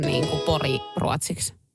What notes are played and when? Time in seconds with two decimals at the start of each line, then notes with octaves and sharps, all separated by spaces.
0.03 E4
0.13 B4
0.23 G#4